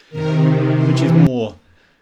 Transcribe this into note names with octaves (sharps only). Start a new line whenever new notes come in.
C3 D#3 A#4
C3 E3 C5